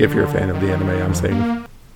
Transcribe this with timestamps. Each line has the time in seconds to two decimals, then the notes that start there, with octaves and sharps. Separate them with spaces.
0.06 D3
0.53 D#3
1.09 F2
1.31 A#3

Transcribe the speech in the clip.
if you're a fan of the anime, I'm saying.